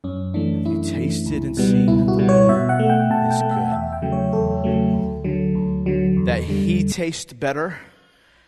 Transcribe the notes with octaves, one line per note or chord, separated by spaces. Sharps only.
F#2 C#4
E3 A3 D4
F#2 E4
E3 A3
C#2
B2 G3 B3
C#2 E4
F#4
B2 G3 B3
C#5
B2 E5
F#5
A3
G5
B2 A5
G5
A3
E5
E2 E5
G5
C#3 F#3 A3
C#5
E2 A4
C#3 F#3 A3
D2
D3 F#3
D2
D3 F#3
E2
D3 G3